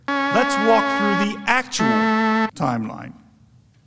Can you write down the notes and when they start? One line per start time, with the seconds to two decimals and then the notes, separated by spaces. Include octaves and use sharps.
0.08 C#4
1.80 A3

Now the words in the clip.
Let's walk through the actual timeline.